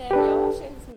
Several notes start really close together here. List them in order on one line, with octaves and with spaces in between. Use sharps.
G4 B4 D4 A4